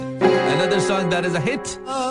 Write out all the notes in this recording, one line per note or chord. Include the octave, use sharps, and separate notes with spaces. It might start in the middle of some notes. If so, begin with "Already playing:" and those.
F#3 G3 C4 F#4 G#4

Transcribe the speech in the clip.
Another song that is a hit